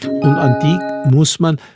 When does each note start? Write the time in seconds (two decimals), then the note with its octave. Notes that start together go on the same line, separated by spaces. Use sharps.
0.03 C#3 D#5
0.22 G#5 D#6 F#6
0.41 D#5
0.61 G#5 D#6 F#6
0.80 D#5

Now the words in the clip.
und an die muss man